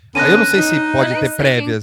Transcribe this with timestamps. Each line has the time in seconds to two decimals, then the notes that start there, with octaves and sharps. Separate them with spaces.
0.15 D3 B3 C#4 F#6 A#6 D#7
0.58 D#4